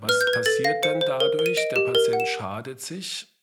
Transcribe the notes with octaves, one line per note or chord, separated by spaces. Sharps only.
B4 F6
G6
B4
G#6
A4 A6
F5 A#6
C5 C#7
C5
A#4
A#4
D#7
D#5 D7
G4
A#4
F#5
E7